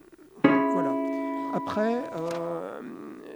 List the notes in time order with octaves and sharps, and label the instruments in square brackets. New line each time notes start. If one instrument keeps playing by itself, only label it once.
[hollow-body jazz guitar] C#4 E4 F4 G#4 C#5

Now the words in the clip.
voilà. Après, euh,